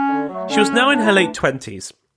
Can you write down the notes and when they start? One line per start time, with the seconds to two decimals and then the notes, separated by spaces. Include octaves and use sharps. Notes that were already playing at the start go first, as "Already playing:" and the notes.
Already playing: C#4
0.09 D3
0.29 F#3 A3
0.50 D3 C#4
0.71 F#3 A3
0.92 C#3 D4
1.03 E4
1.12 E3 A3 D4